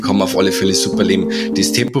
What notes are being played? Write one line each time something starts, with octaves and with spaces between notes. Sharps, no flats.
C4
A#4
G4
A3
A#4
D4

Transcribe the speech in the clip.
kann man auf alle Fälle super leben. Das Tempo